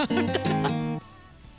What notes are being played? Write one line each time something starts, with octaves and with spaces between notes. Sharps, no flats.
G2 A#3 D4
C4 D#4
D#3 G#3 C4
A#3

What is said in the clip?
みたいな。